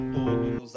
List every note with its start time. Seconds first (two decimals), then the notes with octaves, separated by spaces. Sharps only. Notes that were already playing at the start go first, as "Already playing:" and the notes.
Already playing: C3
0.16 C3
0.27 A#2